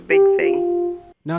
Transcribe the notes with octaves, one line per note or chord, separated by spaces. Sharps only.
G4
F4